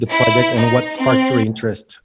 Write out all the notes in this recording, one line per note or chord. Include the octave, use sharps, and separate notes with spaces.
E4
D#4
C4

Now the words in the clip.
the project and what sparked your interest